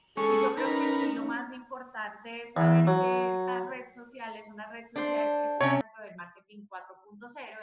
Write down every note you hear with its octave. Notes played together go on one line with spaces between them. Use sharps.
G#3 C#4 A4 C#6
C#4 D#4 A#4 B4
E2
F#3
D4 C5
C3 C#4 C#5